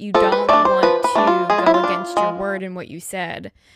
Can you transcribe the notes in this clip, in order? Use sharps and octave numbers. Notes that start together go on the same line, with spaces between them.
F3 A4
B4
A3 D4 D5
C5
F3 B4
B4
A3 D4
F4
G#3 G#4
F4
E4
F4
D4
G#3